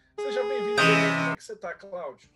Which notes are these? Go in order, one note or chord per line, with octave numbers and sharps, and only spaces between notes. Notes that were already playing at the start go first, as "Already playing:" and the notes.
G#4
C3 E3 C#4 D#5 D#6 G6